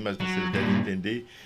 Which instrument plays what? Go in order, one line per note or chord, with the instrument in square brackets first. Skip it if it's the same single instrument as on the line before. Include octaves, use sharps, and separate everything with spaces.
[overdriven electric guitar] F#3
G2 A#2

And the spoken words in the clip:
mas você deve entender